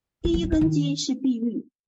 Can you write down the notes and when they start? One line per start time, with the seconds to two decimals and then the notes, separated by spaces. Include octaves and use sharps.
0.25 A3
0.34 F3
0.43 G3
0.52 C#4
0.61 D#3